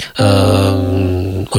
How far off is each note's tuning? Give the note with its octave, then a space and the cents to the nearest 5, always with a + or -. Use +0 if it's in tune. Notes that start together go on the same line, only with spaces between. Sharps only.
C4 +0 D5 +30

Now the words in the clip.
e, o